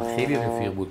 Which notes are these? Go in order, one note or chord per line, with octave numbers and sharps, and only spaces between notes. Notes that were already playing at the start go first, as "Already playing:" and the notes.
Already playing: A#2
A#2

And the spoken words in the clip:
خیلی رفیق بود